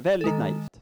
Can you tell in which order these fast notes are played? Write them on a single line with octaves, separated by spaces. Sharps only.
A4 G#3 D#3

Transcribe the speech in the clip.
väldigt naivt,